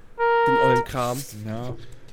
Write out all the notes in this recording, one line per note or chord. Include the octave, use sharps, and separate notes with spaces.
A#4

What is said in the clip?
Den ollen Kram. Ja.